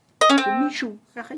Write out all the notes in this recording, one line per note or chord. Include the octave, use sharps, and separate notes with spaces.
D#5
C#4
C4